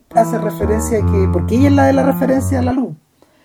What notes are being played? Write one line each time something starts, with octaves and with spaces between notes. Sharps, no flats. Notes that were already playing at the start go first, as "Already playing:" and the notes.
E3
D#2
F2
G2
F3
F#2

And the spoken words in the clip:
hace referencia a que, porque ella es la de la referencia a la luz.